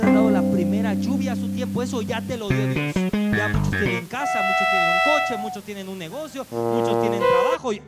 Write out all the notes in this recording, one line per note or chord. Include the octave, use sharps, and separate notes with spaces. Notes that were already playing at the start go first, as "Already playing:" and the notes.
G2 C4
C3
D3
F#3
G#3
G#2
G1
F#2
A#2
E5 F#5
A#2
B4 C5